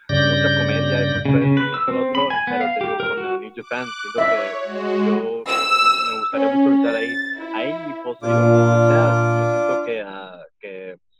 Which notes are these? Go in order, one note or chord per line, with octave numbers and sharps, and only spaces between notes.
G2 C#3 D5 G6 A#6
C#3
C#3
B4
E6
C4
B5
G#5
B3
F5
G4
A#4
F#4
D6 F#6
C#5 E5
G#3 F#4
E6
C#4
A6
E4
A#2 D4 F4 D6